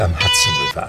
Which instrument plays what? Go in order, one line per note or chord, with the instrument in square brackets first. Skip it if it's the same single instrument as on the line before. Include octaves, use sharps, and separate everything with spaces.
[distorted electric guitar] B4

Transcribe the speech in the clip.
am Hudson River